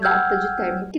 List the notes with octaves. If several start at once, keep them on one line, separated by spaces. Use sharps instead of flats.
F#5 G5 E6 F6 G6 G#6